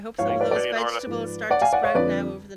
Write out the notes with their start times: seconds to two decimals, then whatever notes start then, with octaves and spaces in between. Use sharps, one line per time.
0.18 G#2 F3 C#5 F5
0.29 C#5 F5
0.40 B4 D5
0.51 B4 D5
1.07 G#2 F3
1.50 D5 F#5
1.61 F5 G#5
1.73 D5 F#5
1.83 C#5 F5
1.95 F2 D3 F3 B4 D5